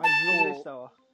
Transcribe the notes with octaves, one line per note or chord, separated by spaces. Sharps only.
A5